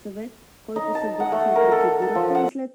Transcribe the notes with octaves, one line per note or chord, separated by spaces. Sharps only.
D#4
A5
F#5
A3
A#4
A4
A4
F3
F#5